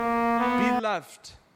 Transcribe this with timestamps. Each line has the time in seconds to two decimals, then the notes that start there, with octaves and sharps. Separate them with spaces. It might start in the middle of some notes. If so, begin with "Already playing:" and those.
Already playing: A#3
0.39 B3